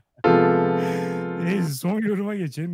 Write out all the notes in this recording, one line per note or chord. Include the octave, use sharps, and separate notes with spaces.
C3 F3 G#3 B3 F4 A4